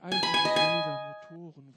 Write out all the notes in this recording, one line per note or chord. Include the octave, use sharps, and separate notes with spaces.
G#5
B5
G#5
D#5
G#5